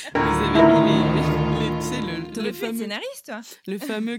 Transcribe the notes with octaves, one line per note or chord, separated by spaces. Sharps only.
D2 A2 D3 D#3 F4 A#4
E4 A#4